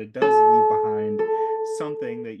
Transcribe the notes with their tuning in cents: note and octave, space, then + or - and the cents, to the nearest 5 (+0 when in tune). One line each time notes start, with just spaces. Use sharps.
A4 -35
A4 +5